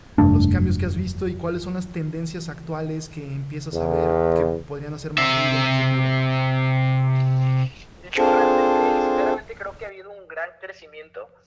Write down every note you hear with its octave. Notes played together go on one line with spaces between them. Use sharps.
F1 G2 A3 D4
E2
C3 E5
C4 D4 F4 G#4 A4 C5